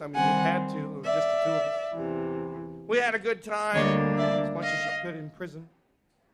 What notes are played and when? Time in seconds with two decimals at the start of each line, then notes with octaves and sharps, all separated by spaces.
0.15 D#3 G3 C4 F#5 G#5
1.05 D5 E5
1.94 E2 C3 E3
3.73 D2 D3 G3 A#3 D4 C#5 D#5
4.18 D5 E5
4.63 D#5 F5